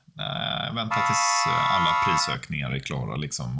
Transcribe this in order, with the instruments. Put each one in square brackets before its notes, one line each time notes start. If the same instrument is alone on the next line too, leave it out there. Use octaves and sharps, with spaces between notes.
[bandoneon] F5 A5 B5 C#6 D#6 E6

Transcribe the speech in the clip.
Nej, vänta tills eh, alla prisökningar är klara liksom.